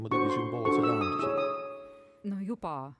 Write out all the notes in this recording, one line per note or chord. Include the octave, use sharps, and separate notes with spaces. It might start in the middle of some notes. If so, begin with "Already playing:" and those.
D4 F#4 A4 C5 C#6
C6
D4 F#4 A4 C5 C#6
E6
D#6
E4 G#4 C#5 E6
D#6